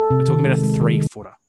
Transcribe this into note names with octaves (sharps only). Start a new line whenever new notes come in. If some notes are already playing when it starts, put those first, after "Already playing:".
Already playing: A4
C3
D#3
G#3
G#3
D#3